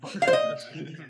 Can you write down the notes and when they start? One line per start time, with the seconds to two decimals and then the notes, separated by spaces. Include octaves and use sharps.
0.22 F5
0.27 C5
0.33 D#5